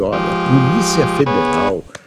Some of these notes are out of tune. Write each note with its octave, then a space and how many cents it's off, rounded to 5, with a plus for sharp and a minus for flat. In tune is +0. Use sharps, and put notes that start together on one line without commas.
F3 +0 G#3 +0 G4 -20
B3 -10 G#4 -25 C#5 -5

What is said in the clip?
olha, Polícia Federal